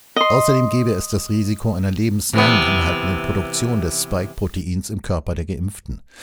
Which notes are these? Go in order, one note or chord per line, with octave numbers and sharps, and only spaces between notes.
D#5 C6
C3 E3 B3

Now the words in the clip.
Außerdem gäbe es das Risiko einer lebenslang anhaltenden Produktion des Spike-Proteins im Körper der Geimpften.